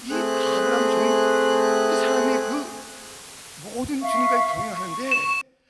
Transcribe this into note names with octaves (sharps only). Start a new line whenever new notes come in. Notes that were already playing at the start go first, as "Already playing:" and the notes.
A3 C4 G#4 F#6
E5 F5 C#6
C#6
E7